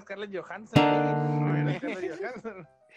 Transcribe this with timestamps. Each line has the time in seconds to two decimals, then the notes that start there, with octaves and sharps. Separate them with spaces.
0.76 D3 A#3 D4 D#4